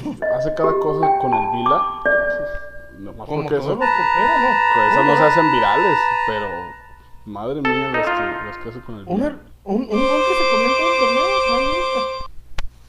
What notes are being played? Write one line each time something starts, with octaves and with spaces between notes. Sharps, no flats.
D#5
G4
G5
A5
D6
D5
B4 A5 A#5
A4
D#4
F4
C5 D6